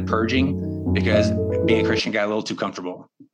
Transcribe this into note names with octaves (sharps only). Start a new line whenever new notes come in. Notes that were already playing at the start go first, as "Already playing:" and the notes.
Already playing: F#2 D#3
A3
F#2
D#3
F#2
A2 D#5
A3
B4
E3
A4